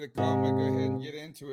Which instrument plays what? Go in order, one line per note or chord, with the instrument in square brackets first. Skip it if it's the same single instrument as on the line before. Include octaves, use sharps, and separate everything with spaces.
[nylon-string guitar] G#2 [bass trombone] C3